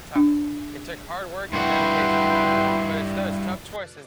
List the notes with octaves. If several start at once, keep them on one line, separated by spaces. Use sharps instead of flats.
D4
G2 E4 F#4 B4 G5 C6